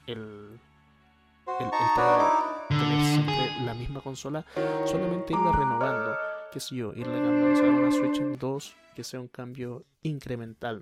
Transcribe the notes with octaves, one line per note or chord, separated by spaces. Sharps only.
F#4 C5
D#4 A5 A#5 C#6
D4 D#4 F#4 B4 C#5 D5
D#4 E4 D6
D3
G#4
D#3 E4 F#4 C#5
G#3 A#5 D6
F#6
A4 C#5 D#5 F6
D4 C5